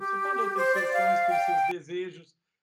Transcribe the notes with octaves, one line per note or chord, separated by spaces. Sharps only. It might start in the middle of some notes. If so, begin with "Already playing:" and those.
Already playing: G4
C5
D5
F5
G5